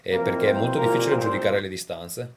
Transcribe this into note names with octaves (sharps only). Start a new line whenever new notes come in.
F2 C3 E3 A#3 A#4
C4 C5
C2 A#2 F3 G#3 A#3 A#4
C4 C5